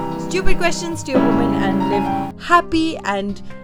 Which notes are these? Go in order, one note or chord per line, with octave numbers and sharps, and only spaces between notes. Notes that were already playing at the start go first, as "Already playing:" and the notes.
Already playing: F2 C3 E3 G3 A#5
C#2 C#3 G3 C#4 E4
A#5
G#5
G5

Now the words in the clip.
stupid questions to your woman and live happy and